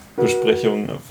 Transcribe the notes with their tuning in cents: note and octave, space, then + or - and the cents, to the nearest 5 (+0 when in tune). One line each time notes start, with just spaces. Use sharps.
F#4 +0 B4 -45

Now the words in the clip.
Besprechung